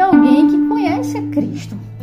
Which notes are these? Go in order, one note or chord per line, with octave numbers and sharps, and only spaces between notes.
D4